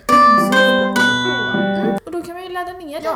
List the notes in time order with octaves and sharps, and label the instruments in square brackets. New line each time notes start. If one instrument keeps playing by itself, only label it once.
[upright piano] B3 [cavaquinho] D5
[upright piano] G3
[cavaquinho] C5
[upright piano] B3
[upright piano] B2 [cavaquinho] B4
[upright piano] F#4
G3
G3